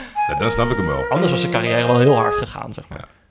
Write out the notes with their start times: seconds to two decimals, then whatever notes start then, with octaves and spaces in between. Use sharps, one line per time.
0.16 G#5
0.39 A#4
1.16 F3
1.66 C5 D#5
2.04 G#4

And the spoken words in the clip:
Ja, dan snap ik hem wel. Anders was zijn carrière wel heel hard gegaan, zeg maar.